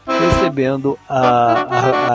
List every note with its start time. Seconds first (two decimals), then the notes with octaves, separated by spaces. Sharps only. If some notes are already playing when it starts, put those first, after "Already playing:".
0.09 C4 E4
1.23 B3 D4
1.48 E4
1.55 D4 F#4
1.71 F#4
1.82 G4
1.92 D4 F#4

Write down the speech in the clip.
recebendo a, a,